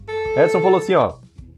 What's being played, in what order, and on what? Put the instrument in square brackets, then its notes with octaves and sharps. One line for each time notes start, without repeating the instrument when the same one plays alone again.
[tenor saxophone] A4